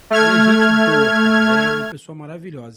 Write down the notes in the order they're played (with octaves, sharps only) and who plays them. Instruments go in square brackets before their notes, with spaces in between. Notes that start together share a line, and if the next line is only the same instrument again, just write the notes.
[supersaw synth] A3 F6 G#6